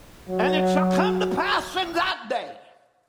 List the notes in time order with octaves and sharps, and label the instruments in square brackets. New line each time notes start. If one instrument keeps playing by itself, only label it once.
[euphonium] F#3